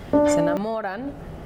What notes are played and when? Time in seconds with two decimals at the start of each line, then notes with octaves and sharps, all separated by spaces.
0.13 D4